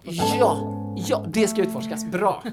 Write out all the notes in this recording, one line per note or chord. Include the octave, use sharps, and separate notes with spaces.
G#2 B3 C#4 A4 A5
A3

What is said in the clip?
ja, ja, det ska utforskas. Bra!